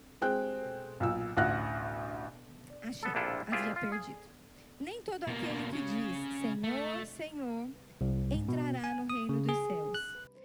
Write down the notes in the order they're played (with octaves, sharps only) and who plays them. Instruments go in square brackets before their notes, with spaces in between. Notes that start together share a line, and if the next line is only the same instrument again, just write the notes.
[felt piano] G#3 C4 G5 F#6
B1 A#2 E6
A1 D2 F5 F#5 F#6 A#6
[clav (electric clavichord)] B3 A4
A#1 C3 D4 E4 F4 A4
C2 F4 G#4 D5 E5 G5
F4
G#4
[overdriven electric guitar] B2 A#3
C#3
A3
[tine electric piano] C2
G#2
B2
G#5
D#6
C#3
G#4
F#6